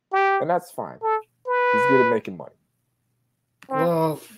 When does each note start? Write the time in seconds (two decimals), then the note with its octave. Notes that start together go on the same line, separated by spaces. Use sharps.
0.13 G4
1.03 A4
1.48 B4
3.70 C4